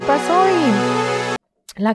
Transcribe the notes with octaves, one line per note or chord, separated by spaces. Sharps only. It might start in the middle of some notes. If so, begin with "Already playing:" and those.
Already playing: B2 F#3 G#4
A4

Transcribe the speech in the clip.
pasó y la